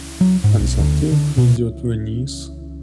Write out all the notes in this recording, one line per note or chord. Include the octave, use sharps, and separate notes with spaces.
F#3
G#2
B1
D2
D3
B2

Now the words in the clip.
От затылка идет вниз